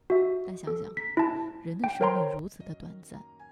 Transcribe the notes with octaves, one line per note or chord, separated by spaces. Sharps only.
F#4 E5
A4
B6
E4 A5
G5
A#4 C5 C#5 G5 A#5 C6